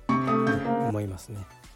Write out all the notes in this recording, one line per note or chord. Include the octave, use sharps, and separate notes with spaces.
C3 C#6
A3 D#6
C#3 G6
A#3